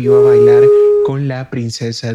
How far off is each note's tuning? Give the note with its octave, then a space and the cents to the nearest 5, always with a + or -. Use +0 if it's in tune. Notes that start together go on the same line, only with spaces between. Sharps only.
G#4 -5